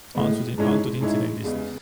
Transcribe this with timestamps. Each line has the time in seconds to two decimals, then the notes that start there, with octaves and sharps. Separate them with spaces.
0.15 A2 G#3 B3
0.58 G#2 G#3 C#4 E4
1.01 G#2 G#3 C#4 E4
1.44 E2 C#3 G#3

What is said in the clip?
antud, antud intsidendist